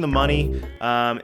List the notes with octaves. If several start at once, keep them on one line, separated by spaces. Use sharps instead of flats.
C2